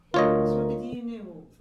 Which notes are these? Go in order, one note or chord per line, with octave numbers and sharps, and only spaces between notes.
D2 F4 A#4 C#5 D#5